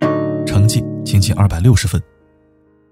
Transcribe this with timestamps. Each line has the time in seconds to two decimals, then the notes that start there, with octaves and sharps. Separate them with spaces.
0.02 A2 D3 F#3 D#4